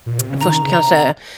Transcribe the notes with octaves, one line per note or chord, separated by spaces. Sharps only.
A#2
C3
C#3
D#3 A#5
C#3
A#5
C#3
C3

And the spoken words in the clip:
Först kanske